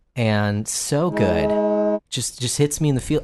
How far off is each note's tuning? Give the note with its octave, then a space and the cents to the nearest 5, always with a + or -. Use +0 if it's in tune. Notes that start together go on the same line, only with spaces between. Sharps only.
G#3 +15 E4 -45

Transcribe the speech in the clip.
and so good. Just just hits me in the feel.